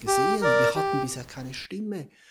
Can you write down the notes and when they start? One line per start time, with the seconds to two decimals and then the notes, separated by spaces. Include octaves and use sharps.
0.07 G4
0.42 A#4 D5
0.75 G4